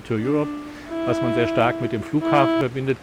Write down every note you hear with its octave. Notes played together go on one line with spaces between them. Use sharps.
D4
E4
E4